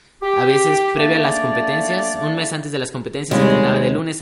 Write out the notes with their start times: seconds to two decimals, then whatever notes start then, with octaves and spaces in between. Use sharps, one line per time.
0.22 G4
0.97 A3 A#3 D4 D5
3.31 D#2 C3 G3 G#3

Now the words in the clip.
a veces previa a las competencias, un mes antes de las competencias entrenaba de lunes